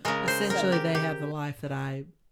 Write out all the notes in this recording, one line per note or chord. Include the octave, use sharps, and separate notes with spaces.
C#3 G#3 A#4
C5
A#4
G4
G4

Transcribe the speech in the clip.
Essentially, they have the life that I